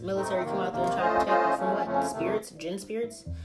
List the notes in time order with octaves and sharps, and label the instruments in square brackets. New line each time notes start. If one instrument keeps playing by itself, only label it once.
[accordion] A3 C4 D#4
C3 D#3 A#3
C3 D#3 A#3
A3 C#4 F4 C5 D#5
A3 C#4 F4 C5 D#5
F2 C#3 F3 A3 C#4
F2 C#3 F3 A3 C#4
F2 C3 D#3 A3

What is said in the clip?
military come out there and try to protect you from what spirits, jinn spirits.